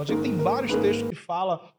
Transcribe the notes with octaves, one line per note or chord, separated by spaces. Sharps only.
G#2 D#3 A#3 A#4
A#4
G#2 D#3 A#3 G#4 B4